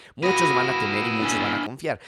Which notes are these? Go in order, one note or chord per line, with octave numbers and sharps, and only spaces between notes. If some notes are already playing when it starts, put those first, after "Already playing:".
A#3 E4 F#4 B4 D#6 A#6 D#7
D4 G#5